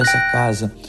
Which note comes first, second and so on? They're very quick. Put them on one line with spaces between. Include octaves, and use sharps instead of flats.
F#6 A#6 G5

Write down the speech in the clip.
essa casa.